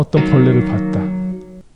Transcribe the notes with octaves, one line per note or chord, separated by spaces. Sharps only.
D#3 F#3 A#3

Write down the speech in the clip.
어떤 벌레를 봤다.